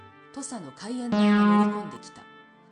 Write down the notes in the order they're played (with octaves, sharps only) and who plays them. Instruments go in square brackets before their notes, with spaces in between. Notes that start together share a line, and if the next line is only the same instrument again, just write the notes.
[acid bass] G#3